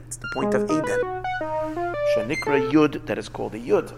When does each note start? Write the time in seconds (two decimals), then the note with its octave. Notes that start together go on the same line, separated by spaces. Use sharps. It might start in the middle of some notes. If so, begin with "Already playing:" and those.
0.24 F6
0.42 G#3
0.69 D#4
0.84 B4
1.03 F#4
1.24 F#5
1.41 D#4
1.76 F4
1.94 D5
2.33 C7
2.47 A4